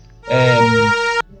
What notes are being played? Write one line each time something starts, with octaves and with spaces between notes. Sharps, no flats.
A#4
A#4